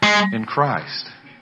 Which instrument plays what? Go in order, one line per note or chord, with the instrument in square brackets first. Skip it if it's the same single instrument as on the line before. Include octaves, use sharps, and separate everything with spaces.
[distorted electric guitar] G#3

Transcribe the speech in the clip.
in Christ?